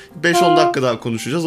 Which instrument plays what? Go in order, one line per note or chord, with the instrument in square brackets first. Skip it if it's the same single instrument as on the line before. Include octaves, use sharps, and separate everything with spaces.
[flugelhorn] F4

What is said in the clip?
5-10 dakika daha konuşacağız.